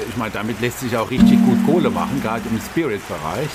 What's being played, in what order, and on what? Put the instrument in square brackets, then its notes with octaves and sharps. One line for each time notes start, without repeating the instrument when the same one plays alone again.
[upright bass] G3 A#3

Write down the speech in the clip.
ich meine, damit lässt sich auch richtig gut Kohle machen, gerade im Spirit-Bereich.